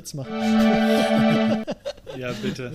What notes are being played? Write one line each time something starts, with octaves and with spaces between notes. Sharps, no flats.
A3 D5 E5 F#5 G5